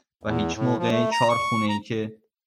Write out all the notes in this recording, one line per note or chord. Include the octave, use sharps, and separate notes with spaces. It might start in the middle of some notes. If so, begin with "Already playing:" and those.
E2
A2
F3
A3
A#5
C#6
A#5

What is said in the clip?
و هیچ موقع چهار خونه ای که